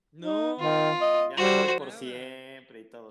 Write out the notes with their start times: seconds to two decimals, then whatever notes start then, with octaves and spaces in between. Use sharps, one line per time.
0.22 D#4
0.60 D#3 F4
1.01 D#5
1.37 G3 F#4 C5